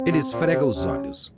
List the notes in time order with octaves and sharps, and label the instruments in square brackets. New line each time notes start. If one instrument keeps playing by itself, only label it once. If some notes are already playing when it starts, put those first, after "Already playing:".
Already playing: [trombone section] C4
[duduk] C3
[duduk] A#2 [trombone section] C4
[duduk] C3
[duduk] C3 [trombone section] C#4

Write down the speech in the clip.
Ele esfrega os olhos.